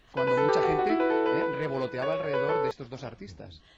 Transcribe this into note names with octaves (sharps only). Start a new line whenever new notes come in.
B4
B4
A4
G4
F#4
F#4
E4
B4
A4
B4
B4
C#5
C#5
B4
A4